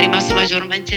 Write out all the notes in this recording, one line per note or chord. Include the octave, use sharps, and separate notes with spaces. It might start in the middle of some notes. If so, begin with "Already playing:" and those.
Already playing: A#2 D4 F4 G4
A#4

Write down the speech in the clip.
rimasto maggiormente